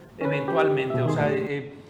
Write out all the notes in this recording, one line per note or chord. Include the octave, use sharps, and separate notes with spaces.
C#4 B4
G4
B2 E5
D#3 G#4 C6
A2 G4